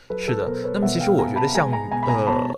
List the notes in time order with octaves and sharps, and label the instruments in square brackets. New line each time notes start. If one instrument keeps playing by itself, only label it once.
[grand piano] F#3 A4 B4
A4 B4
B2 A#4 C5
B4 C#5
B2 E5 F#5
F5 G5
B3 G#5 A#5
A5 B5
G#3 G#5 A#5
G#5 A#5
B2 G#5 A#5
B5
G#5 A#5
B2 A5 B5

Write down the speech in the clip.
是的，那么其实我觉得像呃